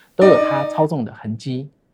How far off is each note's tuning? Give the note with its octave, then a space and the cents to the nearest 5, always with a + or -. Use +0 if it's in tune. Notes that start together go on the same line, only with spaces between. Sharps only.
D#4 +0 D5 +25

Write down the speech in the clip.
都有他操纵的痕迹。